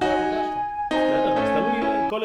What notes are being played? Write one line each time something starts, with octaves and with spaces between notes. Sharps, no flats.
D#4 F#4 G#5
C4 D#4 A#5
G#5
A3 C#4
C#4 E4